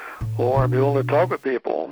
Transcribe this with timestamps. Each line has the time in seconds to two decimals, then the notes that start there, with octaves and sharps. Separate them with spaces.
0.21 A2
0.54 B2 D4